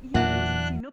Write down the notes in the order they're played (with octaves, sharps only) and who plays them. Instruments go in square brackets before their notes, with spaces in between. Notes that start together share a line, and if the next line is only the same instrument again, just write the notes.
[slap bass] E2 E3 F#3 [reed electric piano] A#2 [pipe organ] D4 F#6 [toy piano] E5 F#5